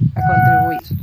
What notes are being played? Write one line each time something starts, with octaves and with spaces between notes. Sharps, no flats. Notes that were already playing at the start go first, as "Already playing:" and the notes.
F#5